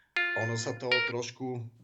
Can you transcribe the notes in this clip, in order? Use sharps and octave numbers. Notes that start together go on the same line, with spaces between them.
F4
A#4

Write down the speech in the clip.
Ono sa to trošku